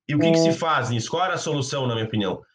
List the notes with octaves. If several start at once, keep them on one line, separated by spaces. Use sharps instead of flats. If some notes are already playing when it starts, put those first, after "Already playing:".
E3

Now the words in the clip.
E o que, que se faz nisso? Qual era a solução, na minha opinião?